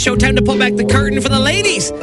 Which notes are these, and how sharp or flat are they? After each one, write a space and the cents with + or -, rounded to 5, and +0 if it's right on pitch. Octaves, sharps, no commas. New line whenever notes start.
G#3 -10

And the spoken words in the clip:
Show. Time to pull back the curtain for the ladies.